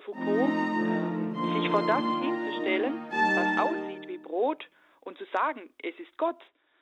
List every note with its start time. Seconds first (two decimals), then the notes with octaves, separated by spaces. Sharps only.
0.15 F3 A3 C4 D#4 A#5
0.75 D3 F3 A3
1.34 D3 F3 A#3 D#4 C6
1.64 C6
1.94 D#3 A#3 D4 F4
2.24 A#5
2.53 D#3 A#3 D#4
3.13 D#3 G3 A#3 D#4 A5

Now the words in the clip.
Foucault, ähm, sich vor das hinzustellen, was aussieht wie Brot und zu sagen, es ist Gott,